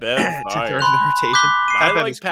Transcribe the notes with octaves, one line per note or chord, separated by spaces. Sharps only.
G#5
B5 C6 F#6 F7
D6 F#6 G6 B6 G7
C7 D#7